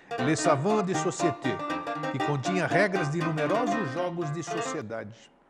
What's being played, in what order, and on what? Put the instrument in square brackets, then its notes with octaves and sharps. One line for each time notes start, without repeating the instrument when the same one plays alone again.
[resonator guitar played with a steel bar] A#3
F2 A3 C4
D#4
D#3 D4 F4
F2 D4 F4
D#3 D#4 G4
F2 D4 F4
D#3 D#4 G4
D4
F2 C4 D#4
A#3 D4
D#3
C4 D#4
A2 D#4 G4
F3 D4 F4
A2 D4 F4
F3 D#4 G4
A2 C4 D#4
A#3 D4
F3 D#4
A#3 D4
F4
A2 C4 D#4
F3
A#2
F3 A3
A#3
C4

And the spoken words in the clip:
Le Savant de Société, que continha regras de numerosos jogos de sociedade,